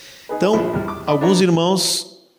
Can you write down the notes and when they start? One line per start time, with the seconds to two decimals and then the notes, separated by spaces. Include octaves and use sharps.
0.29 D#4 G#4 B4
0.53 A#1 F3 E4 B5
0.73 E2 G3 F6
0.88 D6
1.07 D5 D#5 B5
1.21 D4 B4 C#5 A#5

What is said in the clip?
Então, alguns irmãos